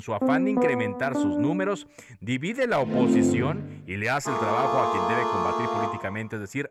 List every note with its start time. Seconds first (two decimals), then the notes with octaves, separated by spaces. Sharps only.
0.22 C4
0.57 B3
1.15 D4
2.78 D#3 A3 B3 C4 D#4 F4
3.18 G2 D3
4.25 A3 A#3 F4 G#4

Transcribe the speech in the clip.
su afán de incrementar sus números, divide la oposición y le hace el trabajo a quien debe combatir políticamente, es decir,